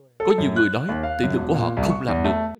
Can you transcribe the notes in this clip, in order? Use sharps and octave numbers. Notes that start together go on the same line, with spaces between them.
A4
F#2
F#6
D#2
F5
F#2
E1
A#2
C2
C#6
E2
A3